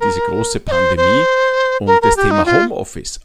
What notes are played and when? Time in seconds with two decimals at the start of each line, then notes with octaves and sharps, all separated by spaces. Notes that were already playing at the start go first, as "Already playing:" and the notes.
Already playing: A#4
0.68 D#5
0.72 C5
0.97 C5
1.86 A#4
2.02 A#4
2.17 G4
2.31 D#4
2.46 F4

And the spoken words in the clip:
diese große Pandemie und das Thema Homeoffice,